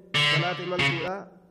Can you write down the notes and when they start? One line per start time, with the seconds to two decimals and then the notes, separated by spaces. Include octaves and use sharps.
0.15 D3
0.80 C#3